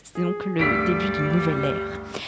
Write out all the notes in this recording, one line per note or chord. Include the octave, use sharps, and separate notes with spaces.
G#4
D2 G2 G3 D5 E6 B6 D7